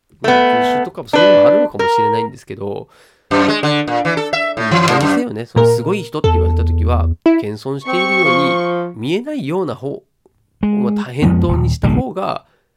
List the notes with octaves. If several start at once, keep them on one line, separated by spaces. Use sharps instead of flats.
A3 B3
D4 B4
A#4
F#2
G#3
D3
A#2
E3
A4
E5
A2
E3
G#2
F#2
A#2 A#4
E2 A4
E4
C4 C#6
F3
G#3
F2 F3 G#3 B3
D#1
D1 B1 A#2 G#3